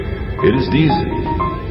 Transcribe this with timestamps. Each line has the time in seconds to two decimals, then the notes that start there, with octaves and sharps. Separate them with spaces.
0.24 G2
0.39 C6
0.46 F3
0.53 A#5
0.67 F2 A#5
0.89 D3 F3 G#5
1.11 A#2 A#5
1.26 A#5
1.33 F3
1.40 C6